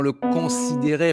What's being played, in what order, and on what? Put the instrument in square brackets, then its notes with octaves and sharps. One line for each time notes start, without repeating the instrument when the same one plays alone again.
[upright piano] B3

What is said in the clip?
le considérait